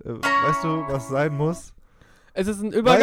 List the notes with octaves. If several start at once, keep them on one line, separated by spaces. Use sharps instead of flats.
C#4 E4 C#5 A#5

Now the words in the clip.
Äh, Weißt du, was sein muss? es ist ein Übergang.